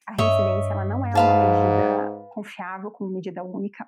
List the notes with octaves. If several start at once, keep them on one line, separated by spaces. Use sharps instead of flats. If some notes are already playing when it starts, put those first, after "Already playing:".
G2 C#5 D#5 E5
G#2 B4 F5 A5